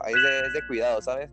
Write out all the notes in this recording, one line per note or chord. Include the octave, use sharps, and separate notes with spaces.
F#6 G#6 B6 E7 F#7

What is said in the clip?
es de, cuidado, ¿sabes?